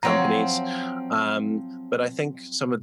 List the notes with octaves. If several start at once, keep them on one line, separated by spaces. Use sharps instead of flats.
F3 F#3 C4 C#5 A#5